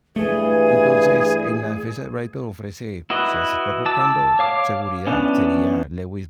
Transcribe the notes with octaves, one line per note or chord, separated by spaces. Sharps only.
G2 E3 A3 G#4
E4 F#4 B4 D#5
A5 D6 E6
C#5 F5 D6
E3 B3 C#4 D4